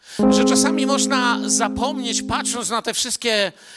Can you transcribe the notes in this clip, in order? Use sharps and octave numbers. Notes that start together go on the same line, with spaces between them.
G#3 C4